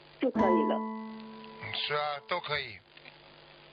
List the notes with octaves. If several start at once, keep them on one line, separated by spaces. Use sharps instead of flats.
A3 B5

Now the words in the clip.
就可以了？嗯是啊，都可以。